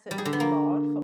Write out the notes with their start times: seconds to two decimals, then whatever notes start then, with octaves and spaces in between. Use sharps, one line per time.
0.11 G3
0.18 G#4
0.25 D3
0.33 B3
0.40 A#3